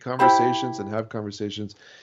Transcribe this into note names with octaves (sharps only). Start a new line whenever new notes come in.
E4 G4 C5 B5